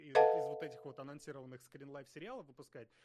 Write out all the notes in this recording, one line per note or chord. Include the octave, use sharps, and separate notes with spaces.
A4 B4 D#5 F5 F#5 A5